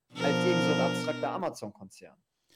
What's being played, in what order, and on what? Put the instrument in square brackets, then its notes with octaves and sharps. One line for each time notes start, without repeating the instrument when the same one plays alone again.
[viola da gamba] B2 D4 A#4 [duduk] F3